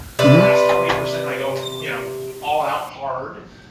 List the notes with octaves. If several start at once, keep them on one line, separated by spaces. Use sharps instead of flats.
C3 B4 D5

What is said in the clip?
The Mhm. last 20% I go, you know, all out hard.